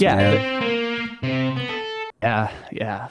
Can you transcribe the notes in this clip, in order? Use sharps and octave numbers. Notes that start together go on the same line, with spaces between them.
C4
A#3
C3
B3
A4